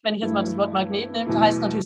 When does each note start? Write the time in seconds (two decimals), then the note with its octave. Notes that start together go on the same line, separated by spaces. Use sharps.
0.22 G2 E3 A3 E4
1.26 E2 B2 F#3 A3 E4